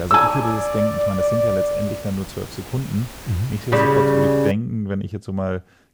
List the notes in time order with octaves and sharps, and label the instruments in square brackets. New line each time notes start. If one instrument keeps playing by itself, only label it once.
[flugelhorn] D5 [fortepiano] G#5 E6
[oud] C#3 G3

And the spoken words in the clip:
Also ich würde jetzt denken, ich meine, das sind ja letztendlich dann nur zwölf Sekunden. Mhm. Nichtsdestotrotz würde ich denken, wenn ich jetzt so mal